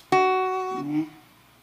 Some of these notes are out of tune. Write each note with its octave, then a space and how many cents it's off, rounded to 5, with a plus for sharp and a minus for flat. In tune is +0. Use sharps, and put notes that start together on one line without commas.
F#4 +15